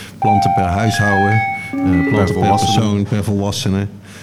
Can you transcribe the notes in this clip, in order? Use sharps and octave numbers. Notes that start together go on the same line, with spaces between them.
G5
F5
G#6
G5
C#7
C#4
B6
G#4
G5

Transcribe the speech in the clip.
planten per huishouden, eh, planten per, volwassenen. persoon, per volwassene.